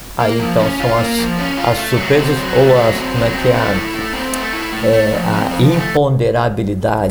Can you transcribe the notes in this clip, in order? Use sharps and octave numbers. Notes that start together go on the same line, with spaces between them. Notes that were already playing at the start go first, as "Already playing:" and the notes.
A#3
F3
C#4
F4
A#3
F3
C#4
F4
A3
F#3
C4
F#3
A3
F#3
C4
F#3
C4
A3
E4
A3
C4
A3
E4
A3
A3
F3
C4
F3
A3